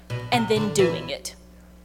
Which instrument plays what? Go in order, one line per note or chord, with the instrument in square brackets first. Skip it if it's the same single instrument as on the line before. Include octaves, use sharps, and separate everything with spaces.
[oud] B2
C3
D3
E3